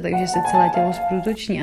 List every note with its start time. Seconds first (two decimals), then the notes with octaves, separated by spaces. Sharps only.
0.13 F#5
0.34 A5
0.45 G#5
0.54 A5
0.74 F5